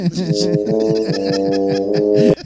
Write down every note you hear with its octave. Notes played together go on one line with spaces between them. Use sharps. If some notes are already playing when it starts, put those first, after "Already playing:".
G#2
A2
G2
G#2